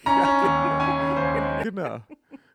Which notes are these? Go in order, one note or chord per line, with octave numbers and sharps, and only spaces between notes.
C#4 A#5
C#4
D#2
D#2
C#4 G#5
C#3
D#2 C5
G#3